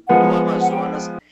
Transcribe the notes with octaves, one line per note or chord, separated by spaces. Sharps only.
F3 G#3 B3 F#5
F#5
G5